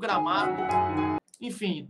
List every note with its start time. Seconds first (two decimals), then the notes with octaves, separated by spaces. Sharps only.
0.11 D#3 G#4 G#5
0.31 C#4
0.36 E5
0.40 F#4 F#5
0.50 F#3
0.58 F#5
0.69 F#2 G#4 G#5
0.88 D#3
0.98 G#4 G#5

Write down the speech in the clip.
gramado. Enfim,